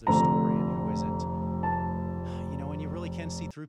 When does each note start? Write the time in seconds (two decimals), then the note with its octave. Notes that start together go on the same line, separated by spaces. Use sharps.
0.07 F1 F2 D3 A3 A#5
1.63 A5